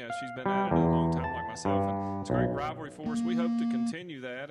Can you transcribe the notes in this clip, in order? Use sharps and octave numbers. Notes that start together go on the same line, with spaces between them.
F5
G3
E2
A5
G2
B1
A#3